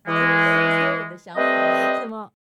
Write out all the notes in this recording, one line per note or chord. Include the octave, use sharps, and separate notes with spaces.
E3 G#3
G3 A3 C4 B4 C5 D#5